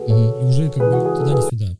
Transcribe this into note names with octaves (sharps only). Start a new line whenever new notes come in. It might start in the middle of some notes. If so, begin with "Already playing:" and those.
Already playing: D2 D3 F#4 G#4 A4 B4
A4 C#5
C#2 C#3 E3 G#4 B4
F#4
G#4
A4
G#4 B4